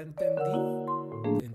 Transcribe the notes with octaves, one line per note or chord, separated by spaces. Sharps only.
C#5 D5
D3 A#4 F#5 E6
A#3 E4 F#4
C6
A2
F3 A3 A#3 D4 G#4